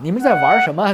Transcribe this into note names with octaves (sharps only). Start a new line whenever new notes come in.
F#5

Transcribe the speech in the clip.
你们在玩什么？